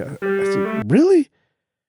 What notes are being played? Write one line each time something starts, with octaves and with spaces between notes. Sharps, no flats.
G3
A3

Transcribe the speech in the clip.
I, I said, really?